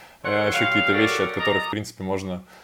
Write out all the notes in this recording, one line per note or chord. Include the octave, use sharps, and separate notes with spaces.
D#3 A4 C#5 F#5 C6
F#3 G3 F5
F#4 G4 A4 A#4 D5
D5 D#5 A#5